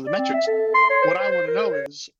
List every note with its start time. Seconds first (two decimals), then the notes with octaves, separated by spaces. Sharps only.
0.06 D5
0.19 C4
0.33 E5
0.47 A4
0.74 C6
0.90 C#5
1.02 C5
1.19 C5
1.32 C5
1.47 A#4
1.72 C#5